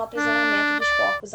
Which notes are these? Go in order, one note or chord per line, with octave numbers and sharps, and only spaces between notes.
D4
D5